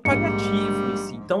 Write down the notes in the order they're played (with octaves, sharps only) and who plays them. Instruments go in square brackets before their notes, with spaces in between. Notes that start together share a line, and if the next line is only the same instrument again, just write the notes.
[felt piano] A#1 G#2 [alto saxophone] G3 [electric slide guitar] G#3 A#3 [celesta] C#7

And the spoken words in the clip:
paliativo em si. Então,